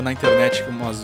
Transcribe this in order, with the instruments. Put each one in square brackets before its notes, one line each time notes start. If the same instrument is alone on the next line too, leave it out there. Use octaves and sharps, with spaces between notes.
[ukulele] C5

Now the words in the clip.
na internet que umas